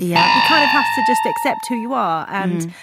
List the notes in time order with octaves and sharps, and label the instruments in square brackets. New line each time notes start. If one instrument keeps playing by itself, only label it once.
[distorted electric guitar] A5 A#5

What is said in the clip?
Yeah. Mm. You kind of have to just accept who you are. And